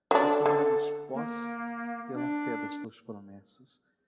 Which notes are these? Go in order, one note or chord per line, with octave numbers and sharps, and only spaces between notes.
F#3 D4 A4
D3
A#3
D4